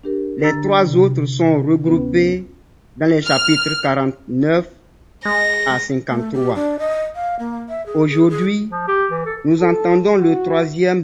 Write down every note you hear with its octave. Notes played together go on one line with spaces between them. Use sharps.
D4 G4 A#4
D3 D4 A#5 E6 A6
C3
D2 B3 C#4 B4
F6
G#3 A#6
A3
G4
D4
D#5
F5
A#3
E5
G#4
G#4
G#4
F3
G4
E3
A4
A4
F#4